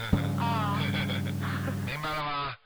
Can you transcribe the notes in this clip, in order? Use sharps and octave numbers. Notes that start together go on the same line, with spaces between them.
G2 C#3 F3 G3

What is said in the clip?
啊。明白了吗？